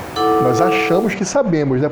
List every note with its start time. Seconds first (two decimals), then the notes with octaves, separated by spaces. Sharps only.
0.16 E4 A4 F#5 D6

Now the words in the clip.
Nós achamos que sabemos, né?